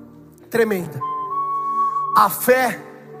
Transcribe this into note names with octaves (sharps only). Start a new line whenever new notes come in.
C6
C#6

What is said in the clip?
tremenda. A fé